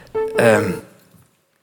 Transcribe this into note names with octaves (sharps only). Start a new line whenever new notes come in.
A4
A4
A#4